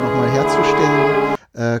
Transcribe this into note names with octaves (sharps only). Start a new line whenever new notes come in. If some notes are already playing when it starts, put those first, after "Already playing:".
Already playing: E3 G#3 C#4 G#4
D3 A3 E4
D3 G#3 C#4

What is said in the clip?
nochmal herzustellen. Äh,